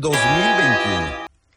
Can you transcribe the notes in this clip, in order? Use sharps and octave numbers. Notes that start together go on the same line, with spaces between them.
E3 C#4 F4 G4 D#5 G#5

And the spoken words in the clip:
2021